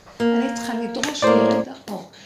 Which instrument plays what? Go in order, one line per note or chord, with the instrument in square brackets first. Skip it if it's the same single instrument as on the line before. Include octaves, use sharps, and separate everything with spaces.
[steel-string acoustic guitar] A#3
[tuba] A2 [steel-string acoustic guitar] A#3 G#4 [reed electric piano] C5 D5